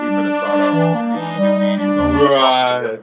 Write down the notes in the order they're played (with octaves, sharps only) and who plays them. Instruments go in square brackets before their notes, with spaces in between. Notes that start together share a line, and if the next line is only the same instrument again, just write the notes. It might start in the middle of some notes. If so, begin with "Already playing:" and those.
Already playing: [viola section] D4
[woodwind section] G3
G3
G3
E3
A#3
[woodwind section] E3 [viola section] D#4
[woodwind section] G3
G3
[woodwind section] G3 [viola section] D4
[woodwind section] D#2